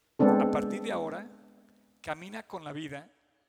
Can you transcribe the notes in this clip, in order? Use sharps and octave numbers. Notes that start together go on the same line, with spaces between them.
G#3 B3 C4 D4 A4